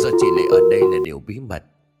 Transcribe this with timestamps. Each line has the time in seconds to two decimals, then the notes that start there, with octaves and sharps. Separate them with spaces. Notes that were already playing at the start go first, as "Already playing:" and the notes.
Already playing: F#4 A4
0.13 F4
0.21 F#4
0.36 F#4
0.52 A#4
0.81 F#4